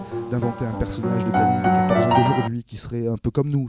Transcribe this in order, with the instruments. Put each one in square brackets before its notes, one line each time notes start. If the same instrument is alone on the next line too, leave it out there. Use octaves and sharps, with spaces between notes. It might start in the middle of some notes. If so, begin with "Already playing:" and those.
Already playing: [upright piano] A#2 G3
A#2
G3
G2
F#3
G2 F#5
F#3 F#5
D5
A#2 E5
A#5
G5
G3